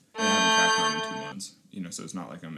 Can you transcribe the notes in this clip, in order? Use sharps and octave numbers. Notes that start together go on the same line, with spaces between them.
A3 G6